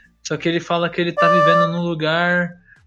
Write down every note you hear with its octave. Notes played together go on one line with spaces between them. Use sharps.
D5